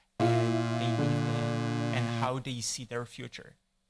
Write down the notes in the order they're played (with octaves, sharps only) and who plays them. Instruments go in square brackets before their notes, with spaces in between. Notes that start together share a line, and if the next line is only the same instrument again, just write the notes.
[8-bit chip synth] A#2 [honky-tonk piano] E4 F4
[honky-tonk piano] D3